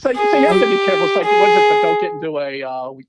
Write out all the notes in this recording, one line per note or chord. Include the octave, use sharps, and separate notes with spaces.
G#4
G4
G#4